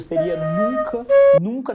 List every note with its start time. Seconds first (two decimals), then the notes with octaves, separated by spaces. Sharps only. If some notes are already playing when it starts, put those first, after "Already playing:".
0.16 E5
0.19 D#5
1.09 C#5